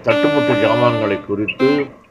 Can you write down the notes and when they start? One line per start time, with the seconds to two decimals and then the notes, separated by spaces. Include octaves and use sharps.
0.11 D4
1.60 C4